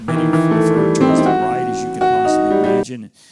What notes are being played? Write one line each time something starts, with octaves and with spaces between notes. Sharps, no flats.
E3
D#3
E3
A3
G3
C4
D#4
C4
F#4
F#4
D#4
G3
G3